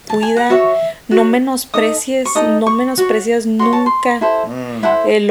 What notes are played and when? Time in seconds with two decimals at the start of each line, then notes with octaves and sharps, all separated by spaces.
0.10 A5
0.22 G#5
0.37 F#5
0.50 F#4 C#5 E5
1.11 F#4 C#5
1.74 D#4 A4 D#5 D#6
2.25 C#6
2.35 D#4 A4 D#5 D#6
2.67 C#6
2.98 F#4 C#5
3.59 F#4 C#5 C6
3.73 A5
3.86 C6
4.21 E4 A4 C5
4.83 E4 A4 C5 F#5